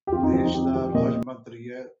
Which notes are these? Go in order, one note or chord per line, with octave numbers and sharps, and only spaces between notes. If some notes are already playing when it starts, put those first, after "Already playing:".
G4
F2 F4
D#4
F3 C4
D#4
F2 G4
F3 G4
A#2 D#5